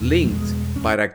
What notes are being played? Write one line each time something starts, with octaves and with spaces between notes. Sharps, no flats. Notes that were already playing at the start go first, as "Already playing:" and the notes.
Already playing: E2 B2
F#3
E2 B2 G#3
C#4